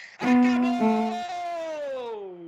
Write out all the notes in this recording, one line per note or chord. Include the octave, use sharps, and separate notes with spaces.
B3
A3